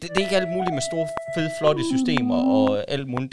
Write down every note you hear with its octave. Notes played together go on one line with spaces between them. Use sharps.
D5
E5
E5
E5
F#5
E5
E5
F#4
E4
C4
B3
C4